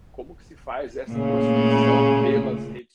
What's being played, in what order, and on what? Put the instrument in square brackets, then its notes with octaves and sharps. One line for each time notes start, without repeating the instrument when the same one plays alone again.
[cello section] A#2 A3 [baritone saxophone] C#3